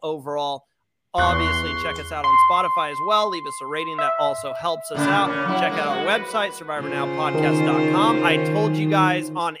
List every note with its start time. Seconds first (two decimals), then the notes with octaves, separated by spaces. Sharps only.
1.18 E2 C6 C#6 F#6
2.24 C6
3.99 E5
4.95 A#2 C#3 D4
5.25 A#2 C#4
5.45 F#3 E4
5.69 G#3 A#3
5.90 F#4
6.10 B4
6.77 C#3 F4 C5
7.34 D#3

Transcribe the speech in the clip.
overall. Obviously, check us out on Spotify as well. Leave us a rating that also helps us out. Check out our website, survivornowpodcast.com. I told you guys on